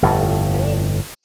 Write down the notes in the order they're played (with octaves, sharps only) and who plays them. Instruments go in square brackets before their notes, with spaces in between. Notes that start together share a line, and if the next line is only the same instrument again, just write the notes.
[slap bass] G1 F2 A2